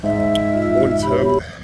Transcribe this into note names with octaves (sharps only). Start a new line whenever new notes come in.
G#2 D#5 E5
F4
G4 C#5 B5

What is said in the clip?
Und ähm,